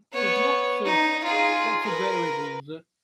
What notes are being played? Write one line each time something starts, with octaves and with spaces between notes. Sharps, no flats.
B3 C#5
D#4
F4 G#4
A#4 B4